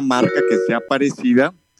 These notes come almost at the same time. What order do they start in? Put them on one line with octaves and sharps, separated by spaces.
E4 C#5 A#4 F#4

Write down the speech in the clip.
marca que sea parecida